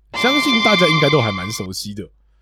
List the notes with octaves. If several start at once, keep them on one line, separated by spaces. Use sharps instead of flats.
C6 D6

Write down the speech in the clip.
相信大家应该都还蛮熟悉的，